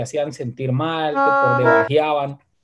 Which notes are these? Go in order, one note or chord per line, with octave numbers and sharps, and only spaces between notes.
C#4
E4 A#4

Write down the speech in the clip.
hacían sentir mal, te por debajeaban.